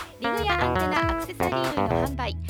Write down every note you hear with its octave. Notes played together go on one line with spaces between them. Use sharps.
A#3
F4
B2
F#3
E4
F2
C3
G2
E2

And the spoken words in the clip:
リグやアンテナアクセサリー類の販売。